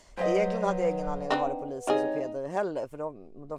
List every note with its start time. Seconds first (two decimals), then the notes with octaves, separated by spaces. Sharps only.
0.17 F#3 B4 C5 D#5 F#5
1.30 C4 D4 D#4
1.87 G3 C4 D#4 G#4 C#5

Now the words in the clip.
Egentligen hade jag ingen anledning att ha det polisens och Peder heller för de, de